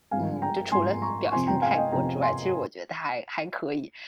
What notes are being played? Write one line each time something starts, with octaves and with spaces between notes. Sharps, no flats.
G#1 G2 F3 F5 G#5
G5 A#5
G#1 G2 F3 G#5 C6
A#5 C#6
C#6
F2 C3 F3 C4 G#5 C6
G5 A#5
F5 G#5
G#5
D#5 G5
F2 C3 F3 C4 G5 A#5
G#5 C6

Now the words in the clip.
嗯，就除了表现太过之外，其实我觉得他还还可以，